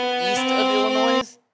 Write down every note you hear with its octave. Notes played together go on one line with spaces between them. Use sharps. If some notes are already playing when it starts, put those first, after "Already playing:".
Already playing: B3
C4
C4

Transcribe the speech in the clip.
east of Illinois.